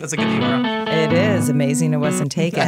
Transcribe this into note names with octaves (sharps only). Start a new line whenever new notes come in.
A2 F#3 A3 A4
B3 B4
A3 A4
A3 A4
A2 E3 B3
F#3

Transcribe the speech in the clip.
that's a good URL. It is amazing it wasn't taken.